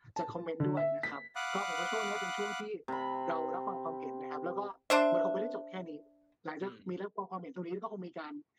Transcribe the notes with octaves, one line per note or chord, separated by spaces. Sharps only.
A5
D3
E5
B6
F5 F#5 B5 D6 D#6 F#6
C3 B5
D4 C5 E5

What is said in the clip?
จากคอมเมนต์ด้วยนะครับก็ผมว่าช่วงนี้เป็นช่วงที่เรารับฟังความเห็นนะครับ แล้วก็มันคงไม่ได้จบแค่นี้หลังจากอืมมีรับฟังความเห็นตรงนี้ก็คงมีการ